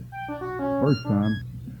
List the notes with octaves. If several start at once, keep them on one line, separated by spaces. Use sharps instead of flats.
G5
D4
F#4
C#4
F6
D4
G#6